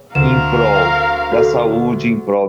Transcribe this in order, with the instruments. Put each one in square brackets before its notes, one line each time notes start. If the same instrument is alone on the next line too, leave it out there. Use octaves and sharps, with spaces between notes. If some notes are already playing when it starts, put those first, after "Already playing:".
[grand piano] D2 [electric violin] A#4 F5 [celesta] E7
[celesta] F#4 A4